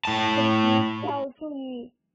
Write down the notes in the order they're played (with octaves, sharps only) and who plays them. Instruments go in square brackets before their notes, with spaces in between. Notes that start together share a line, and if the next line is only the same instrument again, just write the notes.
[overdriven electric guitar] A2 A5